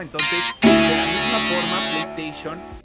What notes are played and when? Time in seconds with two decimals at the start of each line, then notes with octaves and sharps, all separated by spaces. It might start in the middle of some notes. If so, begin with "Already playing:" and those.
0.20 A#3 F4
0.63 D2 C#4 E4 G#4